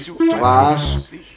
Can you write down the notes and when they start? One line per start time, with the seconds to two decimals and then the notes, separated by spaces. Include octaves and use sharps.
0.20 E4
0.44 G2
0.70 D3
0.85 C#2